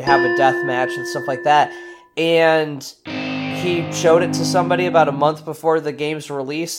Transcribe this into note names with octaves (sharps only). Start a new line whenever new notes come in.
F4 B4 B5 A6
D#3 C4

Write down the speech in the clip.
have a death match and stuff like that. And he showed it to somebody about a month before the game's release.